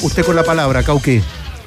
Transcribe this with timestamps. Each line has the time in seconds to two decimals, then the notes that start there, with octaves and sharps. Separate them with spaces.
0.15 B4